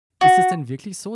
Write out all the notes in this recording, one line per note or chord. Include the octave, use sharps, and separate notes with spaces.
F#4